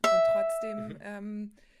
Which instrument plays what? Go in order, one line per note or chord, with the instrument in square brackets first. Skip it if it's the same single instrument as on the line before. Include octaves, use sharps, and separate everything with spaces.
[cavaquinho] E5